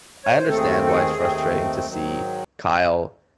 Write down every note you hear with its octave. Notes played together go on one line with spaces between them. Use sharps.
C#5
C5
D#2 D#3 A3 C4 A4
G#4
F#4
A4
G#4
D#2 D#3 A3 C4
G#2 D#3 F#3